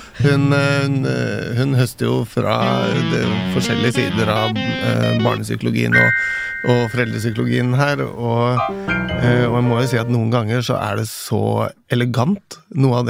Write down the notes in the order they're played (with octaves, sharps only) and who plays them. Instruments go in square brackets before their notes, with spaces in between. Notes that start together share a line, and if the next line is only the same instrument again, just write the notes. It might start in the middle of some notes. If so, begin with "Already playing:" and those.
[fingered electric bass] A#2 D#3
[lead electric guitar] G3
E3
F#2
A#3
C#4
F2
F#4
C4
D#5
F#4
[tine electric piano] F#6 G6 A#6 C7
[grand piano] E5 F5 G5 C6 D6 D#6
G3
B1 E3 F6 G6 C7 D7
E1 F2 D#5 C7 F#7
G#1 C3 F#3
A#4 D5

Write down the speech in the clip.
Hun, eh, hun, eh, hun høster jo fra forskjellige sider av barnepsykologien og, og foreldrepsykologien her, og, og jeg må jo si at noen ganger så er det så elegant, noe av